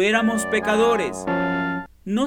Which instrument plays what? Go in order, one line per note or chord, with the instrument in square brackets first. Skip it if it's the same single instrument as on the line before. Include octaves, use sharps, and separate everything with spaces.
[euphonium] F#2 [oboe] D5
[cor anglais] G#3 [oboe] G#5
[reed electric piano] F3 C#4 [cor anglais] F5 [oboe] A5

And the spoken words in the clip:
éramos pecadores. ¿No